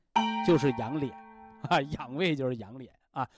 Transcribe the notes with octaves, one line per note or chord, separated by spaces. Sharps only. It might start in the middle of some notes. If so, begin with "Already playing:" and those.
A3 G5 A#5 F#7